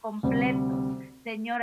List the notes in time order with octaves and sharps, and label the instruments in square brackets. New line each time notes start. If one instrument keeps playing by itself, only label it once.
[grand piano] D2 C3 G3 C4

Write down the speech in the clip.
completos. Señor,